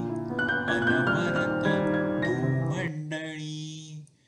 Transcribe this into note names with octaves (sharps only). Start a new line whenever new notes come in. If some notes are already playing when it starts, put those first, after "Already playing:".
Already playing: A#2 D3
E4
B3
F#6
B3 G6
A#2 G#6
F#6
A#2 G6
G3 F6
C4
F6
D#3
G3 G#6
D#3
G#6
D#3
E3 A#6
C3
E3